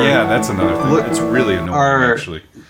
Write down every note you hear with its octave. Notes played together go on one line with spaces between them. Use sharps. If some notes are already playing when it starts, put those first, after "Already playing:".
Already playing: A2 B5
E3
F#5
A2
E3 D5
D6
A2
E5
E3
D5
A2 E5